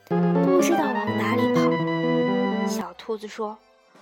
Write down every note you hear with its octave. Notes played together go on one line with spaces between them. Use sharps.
F3 G#4
G#4
C#4 A4
C#5
G#3 D5
G5
G#3 A5
A#5
A2 B5
C6
B3
B5
E3 C6
B5
E3
B5
B3
G3
A3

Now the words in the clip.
不知道往哪里跑。小兔子说